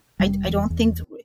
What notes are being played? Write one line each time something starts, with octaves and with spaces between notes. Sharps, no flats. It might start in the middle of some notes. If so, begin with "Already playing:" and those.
F1 G3
E2
E2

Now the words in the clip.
I, I don't think